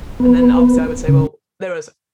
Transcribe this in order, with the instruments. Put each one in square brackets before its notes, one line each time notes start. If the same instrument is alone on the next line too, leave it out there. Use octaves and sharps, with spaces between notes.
[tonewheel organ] B3
C#3